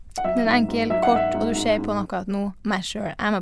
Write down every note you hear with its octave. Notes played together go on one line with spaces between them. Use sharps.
F#5
F#3 E5
G#2
G#2
F#3 E5
F#5
G#2 E5
G#2
G#2
G#2